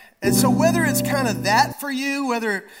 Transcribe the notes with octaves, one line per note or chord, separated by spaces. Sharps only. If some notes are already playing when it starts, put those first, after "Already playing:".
C#2 B2 G3
D5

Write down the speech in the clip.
And so whether it's kind of that for you, whether,